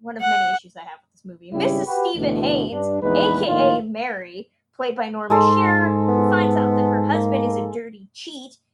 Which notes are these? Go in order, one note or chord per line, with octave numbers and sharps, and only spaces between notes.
F#5
G#1 C#3 G3 C#4 E4 G4
F#4 G4 B4
D2 B2 E3 A3 D4
G2 D4
A#1 E2 G#3 D#4 B4
A#1 A2 D#3 A#3 F4
G#2 G#3 A4 C6
B3
A#3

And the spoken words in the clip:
one of many issues I have with this movie Mrs. Stephen Haines, aka Mary, played by Norma Shearer, who finds out that her husband is a dirty cheat,